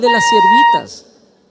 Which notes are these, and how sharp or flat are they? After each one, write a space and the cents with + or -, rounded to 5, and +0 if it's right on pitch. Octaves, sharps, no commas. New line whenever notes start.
A#5 +10